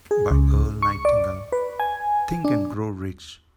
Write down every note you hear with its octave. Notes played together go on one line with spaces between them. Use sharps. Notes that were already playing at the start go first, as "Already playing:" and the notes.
G#4
C#2
C#6
D5
B4
G#5
D4